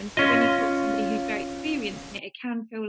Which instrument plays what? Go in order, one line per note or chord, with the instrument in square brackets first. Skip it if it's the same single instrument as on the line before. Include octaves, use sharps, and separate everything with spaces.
[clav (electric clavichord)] C#4 D#5 [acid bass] F4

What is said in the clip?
And so when you talk to somebody who's very experienced in it, it can feel